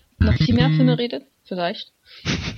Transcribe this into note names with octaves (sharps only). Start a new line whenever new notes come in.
E2
A#2
D#3
G2
D#3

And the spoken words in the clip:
noch viel mehr Filme redet, vielleicht.